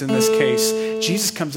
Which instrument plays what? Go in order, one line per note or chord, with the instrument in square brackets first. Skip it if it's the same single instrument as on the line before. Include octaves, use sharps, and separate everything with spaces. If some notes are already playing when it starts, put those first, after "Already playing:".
[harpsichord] A3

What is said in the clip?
in this case. Jesus comes